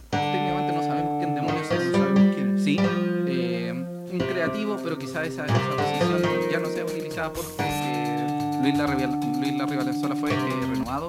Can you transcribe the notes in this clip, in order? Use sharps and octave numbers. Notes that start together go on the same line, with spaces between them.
D3
D#3
F3
G3
G3
G3
F3
C3
A#2
C3
D3
F3
D#3
D3
C3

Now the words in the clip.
Técnicamente no sabemos quién No, demonios es. No sabemos quién es. Sí, eh, un creativo, pero quizá esa, esa posición ya no sea utilizada porque eh, Luis, Larry, Val- Luis Larry Valenzuela fue eh, renovado.